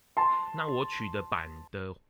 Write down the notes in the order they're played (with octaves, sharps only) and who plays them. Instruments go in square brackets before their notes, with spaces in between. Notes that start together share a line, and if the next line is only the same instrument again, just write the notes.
[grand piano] A5 C6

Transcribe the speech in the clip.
那我取的版的